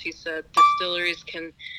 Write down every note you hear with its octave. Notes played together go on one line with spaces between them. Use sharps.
D6